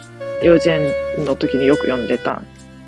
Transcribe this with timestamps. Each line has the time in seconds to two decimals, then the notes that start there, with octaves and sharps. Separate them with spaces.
0.21 C#5
1.43 B4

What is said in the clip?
幼稚園の時によく読んでた、